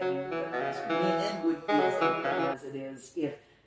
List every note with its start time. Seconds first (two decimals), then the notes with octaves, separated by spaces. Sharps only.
0.01 F#3
0.31 E3
0.52 B2
0.61 C#3
0.90 E3
1.68 G#3
1.79 F#3
2.01 E3
2.24 C#3
2.32 F#3
2.39 E3